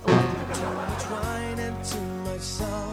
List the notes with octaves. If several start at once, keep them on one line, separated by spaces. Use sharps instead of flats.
B2 F3 F#3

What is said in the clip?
我。